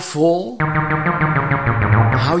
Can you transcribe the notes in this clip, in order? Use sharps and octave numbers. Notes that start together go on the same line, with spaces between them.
D#3
D#3
D#3
F3
D#3
C#3
C#3
A#2
G#2
G#2
A#2
C3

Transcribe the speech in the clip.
vol. Hou